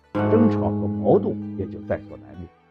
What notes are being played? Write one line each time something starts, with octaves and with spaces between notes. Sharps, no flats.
G#2 G#3 A3 F#5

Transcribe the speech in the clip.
争吵和矛盾也就在所难免。